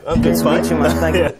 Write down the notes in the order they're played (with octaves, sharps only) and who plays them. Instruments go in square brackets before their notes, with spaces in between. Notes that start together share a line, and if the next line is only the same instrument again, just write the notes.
[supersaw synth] E2 [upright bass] D#3 A#3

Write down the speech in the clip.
I'm doing Good to meet fine. you, man. Thank you.